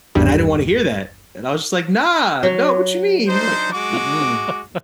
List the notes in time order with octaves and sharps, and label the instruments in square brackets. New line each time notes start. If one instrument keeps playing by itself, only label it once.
[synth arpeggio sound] G#1 E2 G2 G3
[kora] F#3
[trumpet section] D4 D#4 C5
G#3 F#4 D6